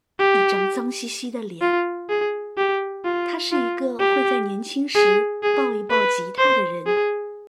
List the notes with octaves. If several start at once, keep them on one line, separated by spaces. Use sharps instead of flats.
G4
F4
G#4
G4
F4
F4
G4
G#4
G#4
B4
C5
G#4